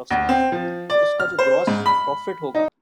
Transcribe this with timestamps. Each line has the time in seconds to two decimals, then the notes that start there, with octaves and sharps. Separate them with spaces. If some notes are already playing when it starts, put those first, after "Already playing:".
0.11 D2
0.29 C4
0.52 F3
0.90 D5
1.20 F6
1.39 C5
1.67 G#2
1.86 B5
2.55 D#4